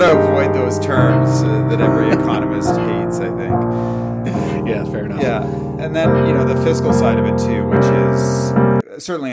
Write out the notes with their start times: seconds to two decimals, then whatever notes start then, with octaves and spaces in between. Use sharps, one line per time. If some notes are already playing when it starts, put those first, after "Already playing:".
Already playing: G2 D#3 G#3 D#4 G4
0.12 G2 D#3 G#3 D#4 G4
0.97 C2 C3 D#3
1.81 C2 C3 D#3
2.65 A#1 A#2 F3
3.49 A#1 A#2 F3
4.34 D#2 C#3 G3
5.19 D#2 C#3 G3
6.03 F2 C3 G3 A#3
6.87 F2 C3 G3 A#3
7.72 C3 G3 A#3 C#4
8.56 C3 G3 A#3 C#4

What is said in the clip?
to avoid those terms uh, that every economist hates. I think. Yeah, fair enough. Yeah, and then, you know, the fiscal side of it too, which is certainly